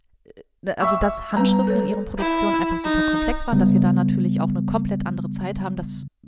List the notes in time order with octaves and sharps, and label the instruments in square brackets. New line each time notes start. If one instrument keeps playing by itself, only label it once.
[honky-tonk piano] E5 C#6 E6
[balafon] G3 B3 B4 [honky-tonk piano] A#5
[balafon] A4 B4 C#5
[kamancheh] E4
D#4
[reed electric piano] C#3 G3 B3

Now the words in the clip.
also dass Handschriften in ihren Produktionen einfach super komplex waren, dass wir da natürlich auch eine komplett andere Zeit haben, dass